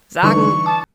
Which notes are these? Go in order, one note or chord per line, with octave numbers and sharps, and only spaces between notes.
D3 E3 G3 D4 D#4 C#6
A5 D6 D#6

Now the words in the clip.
Sagen,